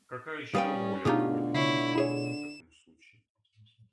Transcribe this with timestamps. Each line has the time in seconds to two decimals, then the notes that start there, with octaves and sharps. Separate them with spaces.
0.55 G3 C#4 B4 F5 G5 D#6
1.05 B2 D3 A3 D#4 F4 G4 G#4
1.54 C#3 E4 C#5 C7
1.95 E4 G#4 C#5 E7